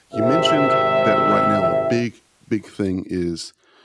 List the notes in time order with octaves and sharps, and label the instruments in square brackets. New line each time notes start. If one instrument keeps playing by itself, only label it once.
[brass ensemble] G#1 C3 E5